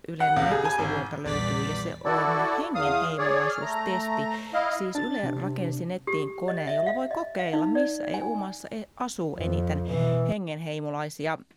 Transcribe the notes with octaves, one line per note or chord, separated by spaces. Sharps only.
F#5
C#2
G#4
G#5
G#1
A#1 E2 G3 D5 B6
E4 F#4 A4 D5
E2 F5 D#6
G#4 C#5 D5
F6
A3 A#5
E4 D#5 F5
D4 A6
C3
G4
D#5
E5
F5
D#5
F5
D#4
D5
G#5
F2
B2 E3